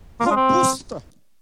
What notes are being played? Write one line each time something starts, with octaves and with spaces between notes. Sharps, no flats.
A#3
F4
G#3
C4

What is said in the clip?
robusta,